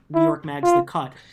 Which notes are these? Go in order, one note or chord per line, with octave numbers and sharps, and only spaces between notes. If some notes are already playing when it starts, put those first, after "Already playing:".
E4
F4